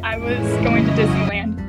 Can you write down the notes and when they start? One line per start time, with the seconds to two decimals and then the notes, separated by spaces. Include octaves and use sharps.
0.14 A2 E3 G#3 C#4 E4
0.58 C#3 F#3 C#4 E4 D#5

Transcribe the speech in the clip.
I was going to Disneyland.